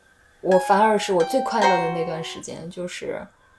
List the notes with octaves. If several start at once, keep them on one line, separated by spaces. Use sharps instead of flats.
G#5
G5
F#4 C5 G5 A#5